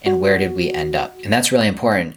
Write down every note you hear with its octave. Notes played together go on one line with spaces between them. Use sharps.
F#4